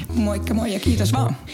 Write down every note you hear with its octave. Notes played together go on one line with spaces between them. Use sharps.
E2
F2
G2
A2
A#2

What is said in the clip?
Moikka moi ja kiitos vaan.